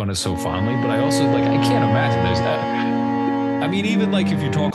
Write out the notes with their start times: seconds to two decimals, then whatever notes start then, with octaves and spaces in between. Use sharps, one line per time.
0.20 A#2 A#3 C#4
3.76 G2 D#3 G3